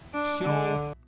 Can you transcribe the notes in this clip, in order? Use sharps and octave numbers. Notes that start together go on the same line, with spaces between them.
D4
D3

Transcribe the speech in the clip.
sjó